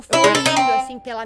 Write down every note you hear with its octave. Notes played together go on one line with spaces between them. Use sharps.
E4
G#3
A4
D#4
C4